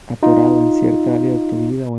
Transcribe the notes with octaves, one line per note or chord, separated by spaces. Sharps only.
D#4 F4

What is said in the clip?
atorado en cierta área de tu vida o